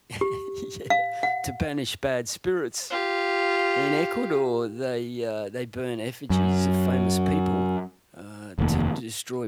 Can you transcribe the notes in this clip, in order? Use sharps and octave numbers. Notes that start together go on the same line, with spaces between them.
G4
F5
F#5
F4 G4
F#2
F1 D#2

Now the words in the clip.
yeah, to banish bad spirits. In Ecuador, they uh, they burn effigies of famous people uh, to destroy